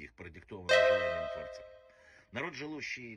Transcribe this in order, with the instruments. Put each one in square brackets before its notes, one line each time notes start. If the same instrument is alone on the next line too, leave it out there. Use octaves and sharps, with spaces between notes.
[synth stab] C5 D#5 E5